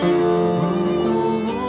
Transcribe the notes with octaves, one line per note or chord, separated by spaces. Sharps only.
F2